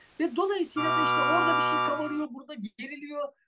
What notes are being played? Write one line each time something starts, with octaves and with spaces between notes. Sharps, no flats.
B2 D6 F6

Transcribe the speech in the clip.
Ve dolayısıyla da işte orada bir şey kabarıyor, burada geriliyor.